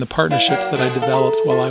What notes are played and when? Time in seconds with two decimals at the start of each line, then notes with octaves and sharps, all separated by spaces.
0.30 E4 B4 D5 F5
0.48 F#3 A#3
0.75 A#2 A4 D#5
1.02 A4 F5
1.14 G#4 E5 A#5
1.49 F4 A4 E5